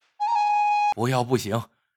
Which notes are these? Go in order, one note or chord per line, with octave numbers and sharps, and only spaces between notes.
G#5
A#5
G#5